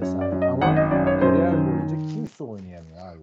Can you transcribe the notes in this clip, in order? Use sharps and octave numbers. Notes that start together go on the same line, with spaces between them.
F#2 C#5
D5
F#2
D#5
G#1 F#5
D#5
F#2 D5
C#5
F#2 C5
D#3
D#3